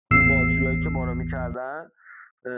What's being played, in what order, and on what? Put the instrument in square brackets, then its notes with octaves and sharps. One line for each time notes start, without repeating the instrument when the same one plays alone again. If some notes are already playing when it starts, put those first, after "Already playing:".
[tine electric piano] A1 E2 E6 C7